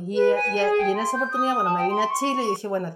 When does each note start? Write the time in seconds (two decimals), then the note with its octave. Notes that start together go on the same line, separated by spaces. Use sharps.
0.14 B4
0.35 G#5
0.61 G#4
0.78 G5
0.95 C6
1.14 G6
1.32 D#6
1.46 D#6
1.65 A5
1.78 G5
1.90 C6
2.09 C#6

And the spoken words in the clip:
Y, y, y, en esa oportunidad, bueno, me vine a Chile y dije, bueno, el